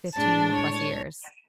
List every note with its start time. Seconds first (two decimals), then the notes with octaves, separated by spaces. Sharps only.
0.14 A2 G#3 D4 A5
0.51 C#5